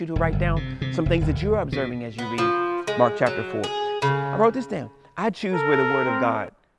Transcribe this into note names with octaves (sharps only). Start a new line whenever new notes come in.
D#1
G1
C3
C3
F1
D1
B2
B3
F3
G#3
F#3
G#4
C#3
A4 A#4
C4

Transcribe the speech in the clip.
you to write down some things that you're observing as you read Mark chapter 4. I wrote this down. I choose where the word of God